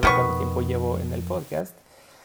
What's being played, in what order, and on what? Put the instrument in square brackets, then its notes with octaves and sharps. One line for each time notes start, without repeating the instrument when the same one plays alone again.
[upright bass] F2 B2 [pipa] D#3 B3 C#6